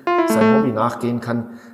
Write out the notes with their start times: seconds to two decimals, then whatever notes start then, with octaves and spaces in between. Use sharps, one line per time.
0.07 F4
0.18 E4
0.30 A3
0.41 A3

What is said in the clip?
seinem Hobby nachgehen kann.